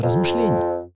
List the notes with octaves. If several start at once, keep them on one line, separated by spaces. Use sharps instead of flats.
F2